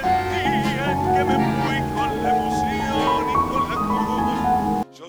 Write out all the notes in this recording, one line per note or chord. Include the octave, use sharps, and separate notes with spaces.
F#2 F#5
C#3 E3 G#3 G#5
F#2 A5
F#5
C#3 E3 G#3 G#5
G#5
D#2 G#5
G#5
D#3 A3
F#5
D#2 G#5
A5
D#3 A3
B5
E2 C#6
C#6
D#3 G#3 D#6
B5
A5
E2 G#5
F#5
D#3 G#3